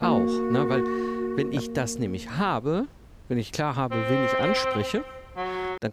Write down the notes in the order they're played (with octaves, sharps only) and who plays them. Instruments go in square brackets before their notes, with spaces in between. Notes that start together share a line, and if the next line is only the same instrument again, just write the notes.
[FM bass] A#3 [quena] F#4
[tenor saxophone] C4
F#3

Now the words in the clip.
auch. Ne? Weil wenn ich das nämlich habe, wenn ich klar habe, wen ich anspreche, dann